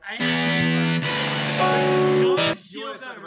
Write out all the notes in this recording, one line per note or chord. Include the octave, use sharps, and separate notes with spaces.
E2 B3
D2 B4
F#3 C#4 F#4
E3 G3 D#4